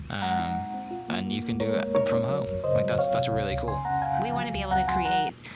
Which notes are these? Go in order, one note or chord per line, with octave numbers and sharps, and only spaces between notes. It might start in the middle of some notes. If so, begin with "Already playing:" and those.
G#3 F#5 A#5
D#4
C4
C4
F4
A#3
A#3
A#3
G#3 A#4 C#5
G#3
D#4 A#4 C#5
C4
F#3
F#2
C#3 C5 D#5
F#3
C4 C#5 F5
C3
C#2
C#2
C#3 G#5 C6
C#4 F#5 A#5
C#3 F5 G#5
F3
F#3
C#2
C4 F#5 A#5
F#3 G#5 C6
F#5 A#5